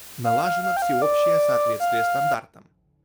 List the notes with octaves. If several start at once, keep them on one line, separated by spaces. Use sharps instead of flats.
F5
F5
F5
G5
F5
D5
F5